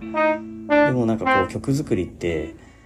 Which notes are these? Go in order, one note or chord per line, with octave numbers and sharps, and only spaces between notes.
D#4
D4
C4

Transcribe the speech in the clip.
でもなんかこう曲作りって、